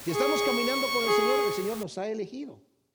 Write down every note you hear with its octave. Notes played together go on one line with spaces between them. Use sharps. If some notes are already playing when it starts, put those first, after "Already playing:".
G#4 C#6
G#4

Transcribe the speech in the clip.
Si estamos caminando con el Señor, el Señor nos ha elegido.